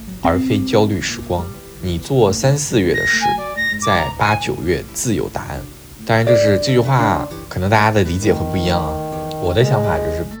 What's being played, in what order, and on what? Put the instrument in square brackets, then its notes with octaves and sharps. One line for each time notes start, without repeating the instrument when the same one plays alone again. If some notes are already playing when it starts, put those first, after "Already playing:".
[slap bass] C4
[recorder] A#6
G#5
D5
A#6
D6
A#5
G#5
[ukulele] D5
D4
[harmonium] D#3
G#3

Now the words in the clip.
而非焦虑时光，你做三四月的事，在八九月自有答案。当然，就是这句话，可能大家的理解会不一样啊。我的想法就是